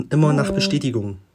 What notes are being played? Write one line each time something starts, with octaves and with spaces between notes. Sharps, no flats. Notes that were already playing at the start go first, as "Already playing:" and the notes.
G3
C4
G#3
G3